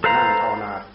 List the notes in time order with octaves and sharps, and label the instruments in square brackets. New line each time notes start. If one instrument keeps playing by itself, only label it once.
[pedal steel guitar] A4 B4 C5 F5 A#5